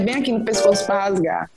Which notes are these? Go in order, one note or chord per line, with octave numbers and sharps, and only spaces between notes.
F#4
D4 F4 G4 A#4
F3 G3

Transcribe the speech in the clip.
bem aqui no pescoço para rasgar.